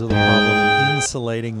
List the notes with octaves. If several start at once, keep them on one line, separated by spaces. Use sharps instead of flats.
G#2 G#4 G5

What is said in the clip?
of the problem and insulating